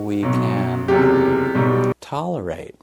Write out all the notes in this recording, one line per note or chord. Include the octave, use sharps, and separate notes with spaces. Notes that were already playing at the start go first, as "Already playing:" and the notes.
Already playing: F#4
B1 B2 F#3
F#1 E2 C3 F#3 G4
B1 B2 G3